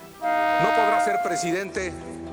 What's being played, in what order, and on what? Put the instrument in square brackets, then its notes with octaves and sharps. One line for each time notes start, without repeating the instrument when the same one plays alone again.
[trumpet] D#4 [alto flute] F5